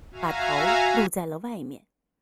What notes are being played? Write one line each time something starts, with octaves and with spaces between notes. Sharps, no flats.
F#4 E5 F5 G#5 A#5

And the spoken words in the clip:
把头露在了外面。